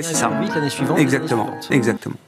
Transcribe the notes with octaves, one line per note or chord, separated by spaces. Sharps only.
A#3 B3 C#4 E4
A2 A3 C#4 E5 G#6
A#4 A#5 F#6 G6
C#3 E3 C4
D#4 A#4 G5 G#5
G#3 C4 A#4